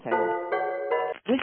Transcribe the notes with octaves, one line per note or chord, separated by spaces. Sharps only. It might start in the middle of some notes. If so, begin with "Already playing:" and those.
F4 A4 C5 F5 A5
G#4 C#5 F#5
A#4 D#5 F#5 B5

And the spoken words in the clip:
Torah. We